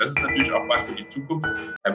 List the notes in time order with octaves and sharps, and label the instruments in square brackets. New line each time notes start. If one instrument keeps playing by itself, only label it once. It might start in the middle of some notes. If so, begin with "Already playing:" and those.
[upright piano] D7
B6
D7
B6
F#6